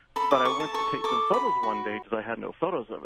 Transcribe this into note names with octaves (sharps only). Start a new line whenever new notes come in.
A4 B5
D6
A4 C#6
A5
A4 C#6
A4 D6
F#4 B5
F#4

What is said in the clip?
But I went to take some photos one day because I had no photos of